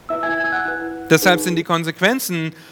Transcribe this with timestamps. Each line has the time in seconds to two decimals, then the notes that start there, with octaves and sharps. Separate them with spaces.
0.09 E4 B4 E5 E6
0.23 G#5 G#6
0.38 G#5 G#6
0.44 E6
0.52 F#5 F#6
0.65 E4 B4
1.22 D#4 G#4 B4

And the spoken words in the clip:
Deshalb sind die Konsequenzen